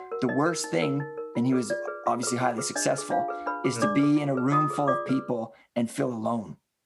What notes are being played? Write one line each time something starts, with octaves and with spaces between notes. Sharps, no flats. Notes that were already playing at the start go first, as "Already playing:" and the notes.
Already playing: F#4 F#5
A#4
D#4 D#5
A#4
D#4
A#4
D#4
A#4
F4
G#4 B4
F4 D5
G#4 B4
F4
G#4 B4
F4
G#4 B4
D4 D#5
G#4 B4
D4 F4 F5
G#4 B4
D4 B4 B5
G#4 B4
D4 D5 D6
G#4 B4
F4
G#4 B4
F4 D#5 D#6
G#4 B4
F4 D5 D6
G#4 B4